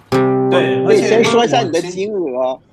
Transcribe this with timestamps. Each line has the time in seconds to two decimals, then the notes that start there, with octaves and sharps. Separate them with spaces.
0.12 C3 G3
1.24 A3 A#3